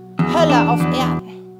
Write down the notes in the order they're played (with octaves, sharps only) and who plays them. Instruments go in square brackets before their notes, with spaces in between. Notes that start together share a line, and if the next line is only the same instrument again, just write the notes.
[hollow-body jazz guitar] E2
D4
E2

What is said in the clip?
Hölle auf Erden.